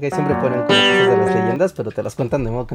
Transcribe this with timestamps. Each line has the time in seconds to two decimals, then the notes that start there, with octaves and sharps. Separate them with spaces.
0.12 F#3
0.31 A#2
0.50 D4
0.69 G3 B3
0.88 F#3
1.07 F#3
1.26 F#3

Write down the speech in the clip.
Que siempre ponen como cosas de las leyendas, pero te las cuentan de modo que